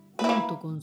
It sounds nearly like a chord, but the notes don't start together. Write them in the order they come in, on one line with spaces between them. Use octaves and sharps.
B4 E4 A#3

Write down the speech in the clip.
junto con